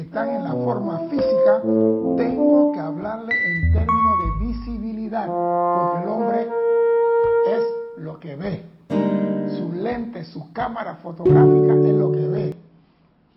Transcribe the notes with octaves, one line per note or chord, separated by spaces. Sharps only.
C#4
B2
E4
C5
A2
F2
D4
B6
E2
C#6
G#1
F3
A#3
A#4
D3 G3 G#3 A#3 D4 D#4
D3 F#4